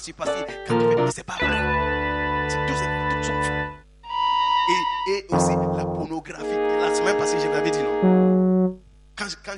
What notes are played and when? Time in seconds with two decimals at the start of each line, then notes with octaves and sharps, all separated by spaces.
0.25 C#4 A4 D5 F#5
0.48 G4
0.69 A#2 D#3 F3 A4 A#4
0.97 C3 F#3 D4 F4 A#4
1.37 D2 B4 A5
4.08 A#5 B5
5.32 F2 D#3
6.40 A#3 D#4 G#4
8.02 F#3